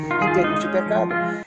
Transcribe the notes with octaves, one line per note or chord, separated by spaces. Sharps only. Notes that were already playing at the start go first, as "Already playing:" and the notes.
Already playing: D#3
D#4 F4
G#4
F4
G#3
D#4
C#4
F3
G#3 F4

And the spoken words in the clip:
em termos de pecado.